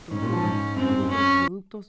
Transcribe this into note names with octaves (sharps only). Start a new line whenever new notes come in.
G#2 C#4
A#2
F3
G#2
F#2 C4
G#2
F#2
C#4